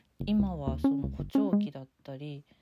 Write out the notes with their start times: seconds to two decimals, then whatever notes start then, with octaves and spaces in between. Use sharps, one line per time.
0.20 F#1
0.39 C#2
0.67 D#2
0.84 C#4
1.03 C#2
1.19 G1
1.35 C#4
1.53 G#3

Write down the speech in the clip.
今はその補聴器だったり